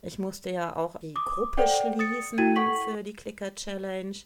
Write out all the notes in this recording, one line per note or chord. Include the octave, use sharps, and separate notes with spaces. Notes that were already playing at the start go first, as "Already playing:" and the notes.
D6 D#6
A4 C5 D5 F#5 G5
D#6 A6 C#7
E4 F#4 G5 G#6 D#7
A4 F#5 C#6 B6 F#7